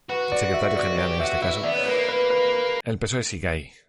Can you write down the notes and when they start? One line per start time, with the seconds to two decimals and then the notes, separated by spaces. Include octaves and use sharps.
0.09 F#4 B4
0.32 D5
0.54 E5
0.76 D5
0.98 G4 C#5
1.20 F#4 E5
1.42 E4 E5
1.54 E5
1.63 B3 D5
1.78 C#5
1.86 A#3 B4
2.08 B4
2.30 B4
2.52 A#4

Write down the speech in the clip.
secretario general en este caso, el PSOE sigue ahí,